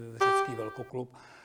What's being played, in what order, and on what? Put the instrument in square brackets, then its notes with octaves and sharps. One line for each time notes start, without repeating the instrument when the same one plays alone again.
[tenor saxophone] G4